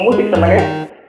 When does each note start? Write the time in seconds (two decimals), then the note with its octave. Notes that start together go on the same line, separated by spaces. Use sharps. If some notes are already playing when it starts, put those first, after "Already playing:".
0.12 G#3
0.35 F#2
0.58 D#3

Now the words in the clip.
musik senengnya